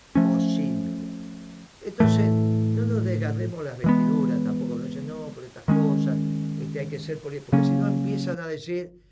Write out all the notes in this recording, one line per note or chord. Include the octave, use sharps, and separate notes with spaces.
F3 A3 C#4
A2 E3 A3
E3 G#3 B3
D#3 G#3 C#4
C#3 F#3 A#3 C#4